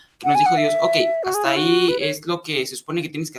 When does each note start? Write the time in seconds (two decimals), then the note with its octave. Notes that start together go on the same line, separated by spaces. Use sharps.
0.24 F#5
0.35 G#5
0.46 F#5
0.57 E5
1.23 F#4
1.34 G#4
1.45 E4
1.56 F#4
1.88 B4
2.00 C#5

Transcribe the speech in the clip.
que nos dijo Dios, ok, hasta ahí es lo que se supone que tienes que